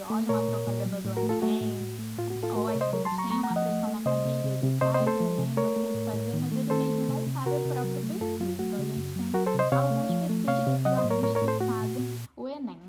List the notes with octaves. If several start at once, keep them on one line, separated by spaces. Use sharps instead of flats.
A3
A#2 A#4 C#5
A#2
A#2
F#3
A2
F#4 A#4
A3
F4 A4
A3 F#4
A2
A2
A3
A2 F4
F#4
A2
F4 A4
A3 F#4 A#4
A#4 C#5
C3
C5 D#5
F#3 A#4 C#5
A5 C6
F#3
A#5 C#6
A3 A#5 C#6
F#5 A#5
F3
D#5 F#5
A3
A3
C3 C5 D#5
C3
C3
C3
C3 C5 D#5
C5 D#5
A3
A4 C5
F3
C3
A3 A#4 C#5
A3
A2
A2
D#3
A3
D#3 A4 C5
A3
C3
C3
C3 F#4 A#4
C3
F#3
A3
F#2 F4 A4
F#3 F4
A3 F#4
C#3
F#2
F#3
F#3 F#4 A#4
A4 C5
C3
C5 D#5
C3 C#5 F5
A3
F3
A3
C3 C#5 F5
C3
F#3 D#5 F#5
C5 D#5
A2
A#4 C#5
A2 A#4 C#5
A#4 C#5
A2
A4 C5
A3 F#4
A#2
A#2